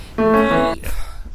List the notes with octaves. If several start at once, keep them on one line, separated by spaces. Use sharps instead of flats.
A3
C#4
E3